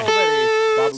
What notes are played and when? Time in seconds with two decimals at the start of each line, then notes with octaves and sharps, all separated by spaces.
0.08 A4